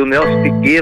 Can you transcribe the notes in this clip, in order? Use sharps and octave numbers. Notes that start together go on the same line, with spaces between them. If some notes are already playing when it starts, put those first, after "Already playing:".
A2 E3 A3 B4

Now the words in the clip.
o Nelson Piquet